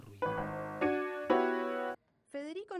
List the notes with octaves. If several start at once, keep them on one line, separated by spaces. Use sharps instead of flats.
A1 B4
G#1
D4 F#4 G#6 C#7 D#7
B3 E4 F#4 G4 B4 C#5